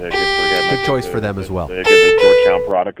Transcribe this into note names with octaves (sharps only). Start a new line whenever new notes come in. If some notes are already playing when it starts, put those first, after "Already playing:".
G4
A4
B4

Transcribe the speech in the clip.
Uh, good for him. Good choice for them the, as well. The, the Georgetown product.